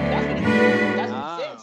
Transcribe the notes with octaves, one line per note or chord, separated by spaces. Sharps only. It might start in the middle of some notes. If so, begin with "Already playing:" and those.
Already playing: D2 D3 F#3 B3 E4
A2 G#3 D4 F#4 B4